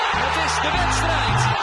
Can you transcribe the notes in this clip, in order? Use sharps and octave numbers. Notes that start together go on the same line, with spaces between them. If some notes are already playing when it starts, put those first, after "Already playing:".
D#2
G#1
G#2 B2